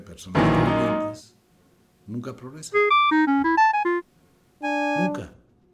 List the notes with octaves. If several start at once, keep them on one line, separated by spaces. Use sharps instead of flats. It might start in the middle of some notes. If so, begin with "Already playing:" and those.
A#1 F#2 A#2 D#3 E3 F#3
D#4
G#4
D6
D#4
C#4
E4
A5
G#5
F4
D4 G#5